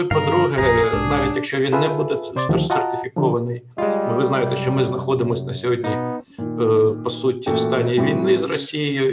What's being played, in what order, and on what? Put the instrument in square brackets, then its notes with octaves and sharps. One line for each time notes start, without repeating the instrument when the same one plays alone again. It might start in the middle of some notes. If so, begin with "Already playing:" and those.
[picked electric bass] G2 D3 D#3 [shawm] A#4 [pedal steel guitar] F5 A#5
[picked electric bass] A1 F2 [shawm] G#4 [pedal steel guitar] A#5
[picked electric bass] B1 G#2 [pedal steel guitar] D4
[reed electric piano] F4 G#4 A4 B4 E5
C3 C5 D5 C6 D6 A6
D2 D#3 F3 G4
F4 F#4 D#5 F#5 A5 A#5
D3 F3
[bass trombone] G3 [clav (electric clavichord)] G#3 F4 [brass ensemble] G#4 D#5
[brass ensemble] F#2 [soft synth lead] C3
[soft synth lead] B2 [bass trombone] B3 [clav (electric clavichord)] D#4
[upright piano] A#2 D#3
A1 A#2 A3 F#4 A4 G5
A2 G3 C4 E4 F#4 G#4
C#3